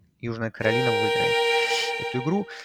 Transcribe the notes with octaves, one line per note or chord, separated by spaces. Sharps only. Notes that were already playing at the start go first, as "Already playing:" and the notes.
A#4 G5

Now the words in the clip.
Южная Каролина выиграет эту игру.